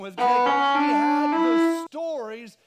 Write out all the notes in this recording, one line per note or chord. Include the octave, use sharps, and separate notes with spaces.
B3
C#4
D4
E4